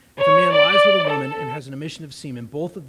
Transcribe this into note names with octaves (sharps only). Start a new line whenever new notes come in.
C#5
D5
A4